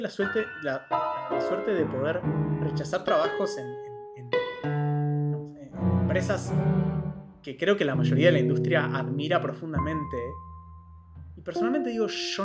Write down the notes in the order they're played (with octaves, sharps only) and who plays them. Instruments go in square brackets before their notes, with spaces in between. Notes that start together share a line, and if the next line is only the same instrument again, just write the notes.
[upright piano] F6 F#6 A6
E7
D#5 F5 A5 B5 D#6 E6
D4 F4 G#4 C5 E5 F5
E2 A2
D#2 D3 E3 G#3
[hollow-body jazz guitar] C#5
G#4
B4
D3
[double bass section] F#2 B2 E3 F3
D#2 D3 F#3 G3
[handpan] B2 D#3 E3
[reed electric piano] E2 C6
F4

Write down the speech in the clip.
la suerte, la, la- la suerte de poder rechazar trabajos en, en- en- digamos, en- en empresas que creo que la mayoría de la industria admira profundamente. Y personalmente digo, yo